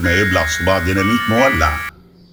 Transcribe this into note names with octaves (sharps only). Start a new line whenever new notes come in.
F6 F#6 G#6 A#6 C7 C#7
D6 F6 C#7 F#7
A6
G#6 B6 C#7 D7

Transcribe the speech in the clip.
ما يبلع صباع ديناميت مولع.